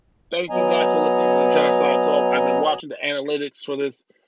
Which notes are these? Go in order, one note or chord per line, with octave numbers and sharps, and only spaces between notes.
F#3 B3 D#5 G#5 A#5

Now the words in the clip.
thank you guys for listening to the Genocide Talk. I've been watching the analytics for this